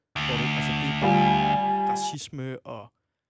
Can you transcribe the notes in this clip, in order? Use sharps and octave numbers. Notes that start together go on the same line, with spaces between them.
D2
G3 F4 G#5